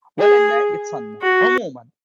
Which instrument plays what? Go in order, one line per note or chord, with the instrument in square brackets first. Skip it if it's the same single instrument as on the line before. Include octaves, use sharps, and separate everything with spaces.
[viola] G#4
F#4